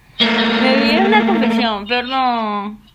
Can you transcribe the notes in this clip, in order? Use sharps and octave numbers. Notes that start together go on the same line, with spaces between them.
A3 A#3